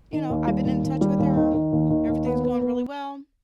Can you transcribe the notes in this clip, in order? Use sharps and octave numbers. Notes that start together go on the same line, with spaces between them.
D#3
D#2
G3
D#2
D#2
G3
D#2
D#3
D#3
D#2
D#3
D#2
B3
B3
B3